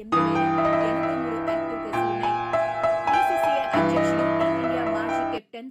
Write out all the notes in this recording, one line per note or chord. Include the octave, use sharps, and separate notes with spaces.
G2 E3 D#6
G5
E5
D#5
E5
D#5
E5
E5
A#2 G5
G#5
E5
E5
G#5
G5
G#5
G2 E3 E5
D#5
D#5
E5
E5
E5
G5